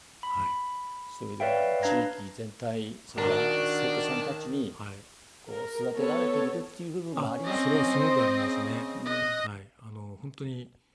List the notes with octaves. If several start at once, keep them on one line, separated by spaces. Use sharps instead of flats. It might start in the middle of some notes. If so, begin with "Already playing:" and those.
B5
B4 C#5 D5 E5 F5 G5
D4 B4 F5 A#5 G#6 A#6
D#3 D4 F#4 A#4
A#4
B3 A4 C#5
C#4
C4 D#5
C5
C#3
D#5 F#6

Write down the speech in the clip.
はい、そういう意味では地域全体、はい、それから生徒さんたちに、こう育てられているっていう部分もあります、ね、それはすごくありますね。うん、はい、あの本当に